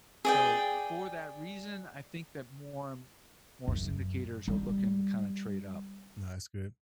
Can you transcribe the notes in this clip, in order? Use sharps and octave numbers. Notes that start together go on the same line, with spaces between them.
G#4 D5 G5
F#2
G3